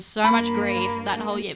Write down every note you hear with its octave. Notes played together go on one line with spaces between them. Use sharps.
G2 A#3 B5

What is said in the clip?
so much grief that whole year,